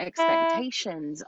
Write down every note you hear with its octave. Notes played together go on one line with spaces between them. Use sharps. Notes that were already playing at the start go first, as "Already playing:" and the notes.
E4